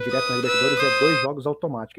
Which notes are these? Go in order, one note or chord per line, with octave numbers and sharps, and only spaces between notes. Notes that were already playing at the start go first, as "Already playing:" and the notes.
Already playing: B4
D#6
B4 E6
C5 D#6